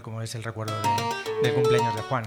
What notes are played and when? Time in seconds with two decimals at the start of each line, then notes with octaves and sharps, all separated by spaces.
0.68 E4
0.84 A#3
0.98 A#3
1.11 G4
1.26 A2
1.44 D3
1.64 A4
1.78 A#3
1.97 F#4